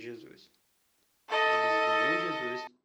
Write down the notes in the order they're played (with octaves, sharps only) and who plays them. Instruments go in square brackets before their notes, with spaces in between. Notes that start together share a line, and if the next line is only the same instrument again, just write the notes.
[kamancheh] A4 D#5